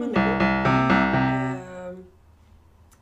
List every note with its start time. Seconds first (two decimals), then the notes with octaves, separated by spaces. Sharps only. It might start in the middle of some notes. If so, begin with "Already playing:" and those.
0.16 C2
0.40 C2
0.65 C3
0.90 C2
1.13 C3